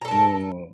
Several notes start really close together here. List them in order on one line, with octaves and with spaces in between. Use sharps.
A#5 A4 A5 A#4